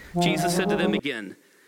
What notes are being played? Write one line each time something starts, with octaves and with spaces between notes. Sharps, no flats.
F3
D#3
F3
F#3
G#3
F#3